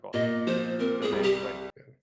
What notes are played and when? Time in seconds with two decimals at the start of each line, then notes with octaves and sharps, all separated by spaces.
0.13 A#2 D#5
0.47 F3 C5
0.80 C4 A#4
1.02 G#4
1.12 C2
1.24 G4